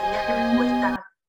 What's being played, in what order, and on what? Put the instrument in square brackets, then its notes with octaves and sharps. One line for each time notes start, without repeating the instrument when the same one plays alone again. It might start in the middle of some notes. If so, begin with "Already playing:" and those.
Already playing: [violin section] G4 C5 D#5 G#5
[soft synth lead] A#3
B3